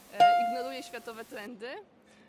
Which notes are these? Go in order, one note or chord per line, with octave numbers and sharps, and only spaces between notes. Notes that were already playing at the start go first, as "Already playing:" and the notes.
F5